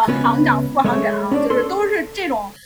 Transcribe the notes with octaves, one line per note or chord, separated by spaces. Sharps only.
C#2 B3 C#4 B4
G#3 A3 C#5 E5
C#4 D4 D5
A4 C6